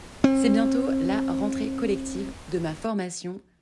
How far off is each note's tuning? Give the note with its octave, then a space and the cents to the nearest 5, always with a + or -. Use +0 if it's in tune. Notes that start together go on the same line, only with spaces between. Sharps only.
C4 +40